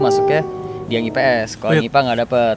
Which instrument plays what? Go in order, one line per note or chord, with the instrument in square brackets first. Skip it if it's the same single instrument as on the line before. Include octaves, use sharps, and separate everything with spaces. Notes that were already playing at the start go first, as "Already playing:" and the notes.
Already playing: [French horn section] E2 D#3 A3 G4
D#2 D#3 G3 F#4
E2 B2 A3 D#4